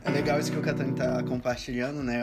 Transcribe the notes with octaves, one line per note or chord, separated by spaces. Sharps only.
B2 D#3 F#3 D4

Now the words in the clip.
É legal isso que o Catani tá compartilhando, né?